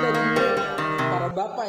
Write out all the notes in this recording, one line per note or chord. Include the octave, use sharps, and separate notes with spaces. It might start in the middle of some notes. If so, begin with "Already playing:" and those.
Already playing: D#3
A#3
G3
G3
D#3
C3